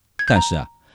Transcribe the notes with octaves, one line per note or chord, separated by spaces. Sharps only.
G#6
G6
A#5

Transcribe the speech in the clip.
但是啊，